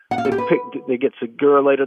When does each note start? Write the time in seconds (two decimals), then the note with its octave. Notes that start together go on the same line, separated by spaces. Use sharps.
0.11 F#5
0.18 F5
0.25 A4
0.32 G4
0.38 B4